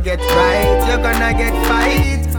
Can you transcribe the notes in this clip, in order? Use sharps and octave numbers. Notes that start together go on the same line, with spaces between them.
D4 G4 B4
D4 F#4 A4 A#4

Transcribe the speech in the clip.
get right. You're gonna get fight